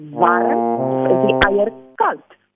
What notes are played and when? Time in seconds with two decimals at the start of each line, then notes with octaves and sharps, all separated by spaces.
0.15 A#2
0.77 C3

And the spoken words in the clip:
warm of is die eier koud